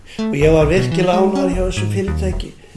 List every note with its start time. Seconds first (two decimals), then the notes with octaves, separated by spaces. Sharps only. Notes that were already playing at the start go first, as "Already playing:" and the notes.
0.19 A3
0.41 F1
0.61 B1
0.76 B2
0.92 E3
1.13 G#3
1.35 C#4
1.53 E1
1.77 G#2
2.08 D#2
2.33 E1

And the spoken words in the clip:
og ég var virkilega ánar hjá þessu fyrirtæki